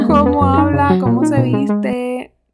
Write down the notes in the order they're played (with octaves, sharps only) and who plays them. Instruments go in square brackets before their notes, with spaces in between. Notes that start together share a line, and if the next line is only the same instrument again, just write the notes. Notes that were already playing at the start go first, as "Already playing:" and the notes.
Already playing: [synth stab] G#3 A#3
E2
B3
F#2
D#4
C#3
F#3
A#2
D#4
B2
G#3
G#3